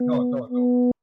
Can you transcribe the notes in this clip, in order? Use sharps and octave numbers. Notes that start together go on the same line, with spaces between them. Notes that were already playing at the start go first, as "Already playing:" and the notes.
Already playing: B3
B3